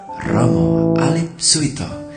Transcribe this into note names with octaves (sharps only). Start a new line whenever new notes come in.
A1 E3